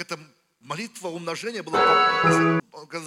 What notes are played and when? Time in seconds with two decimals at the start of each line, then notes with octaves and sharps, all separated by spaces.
1.73 G#4 A#4 B4 C#5 F#5 E6
2.24 E3 G#4 D#6 D7